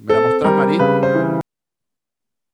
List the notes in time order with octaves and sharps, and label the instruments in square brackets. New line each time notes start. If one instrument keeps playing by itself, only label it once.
[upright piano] C4 [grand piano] A4
[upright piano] G3 [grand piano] A#4
[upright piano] C#3 [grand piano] B4
[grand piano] C5
[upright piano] E3